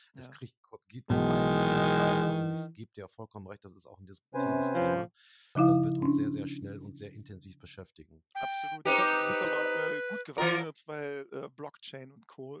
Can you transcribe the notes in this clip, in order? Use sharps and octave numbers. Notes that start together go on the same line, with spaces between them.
B1 D#3 E3 G#3
C3 C#4 B4 C5 G#5
F3
C#3 F3 D#4 E4 F5
C#4 D4
G5
C4 D#4 G4 B4
E3 F4 A#4